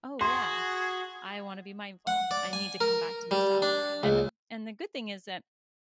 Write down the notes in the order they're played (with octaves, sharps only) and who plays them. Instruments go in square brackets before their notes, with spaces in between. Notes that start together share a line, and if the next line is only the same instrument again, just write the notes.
[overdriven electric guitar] F#4 [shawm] G#4 [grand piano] C6
[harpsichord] F#5
D5
G#5
A#4
G3
D4
C#2